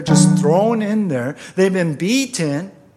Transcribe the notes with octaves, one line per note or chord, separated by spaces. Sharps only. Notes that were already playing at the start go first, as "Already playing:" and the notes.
D#3 F#3 D4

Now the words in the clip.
just thrown in there. They've been beaten.